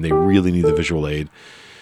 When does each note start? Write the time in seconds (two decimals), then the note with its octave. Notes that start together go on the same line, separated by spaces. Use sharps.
0.11 G4
0.63 A4